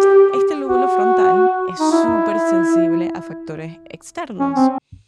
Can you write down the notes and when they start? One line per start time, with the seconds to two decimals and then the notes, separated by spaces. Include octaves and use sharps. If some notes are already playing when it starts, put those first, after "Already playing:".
Already playing: G4
0.68 F#4
1.79 D#4
1.92 E4
4.39 C#4
4.56 C4